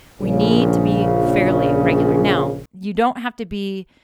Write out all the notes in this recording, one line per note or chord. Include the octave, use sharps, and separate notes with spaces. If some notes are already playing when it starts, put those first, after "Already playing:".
A#1 C#3